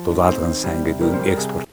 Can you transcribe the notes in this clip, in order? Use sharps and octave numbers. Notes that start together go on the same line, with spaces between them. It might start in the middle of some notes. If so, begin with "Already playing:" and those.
Already playing: F3
G#2
C4 C5
D#3
G3
C3
G3 A#4
C5
G3
A#4
C3 G#4